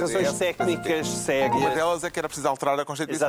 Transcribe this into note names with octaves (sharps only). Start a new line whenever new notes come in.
A#2 F3 G#3
A#2 F3 G#3 F5
A#2 F3 G#3
A#2 G#3 G#5
A#5
G#5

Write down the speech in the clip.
razões técnicas sérias. Uma delas é que era preciso alterar a Constituição.